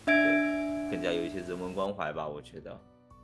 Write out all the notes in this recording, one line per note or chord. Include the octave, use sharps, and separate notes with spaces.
D4 E5 G#6 D7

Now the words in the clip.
对，更加有一些人文关怀吧，我觉得。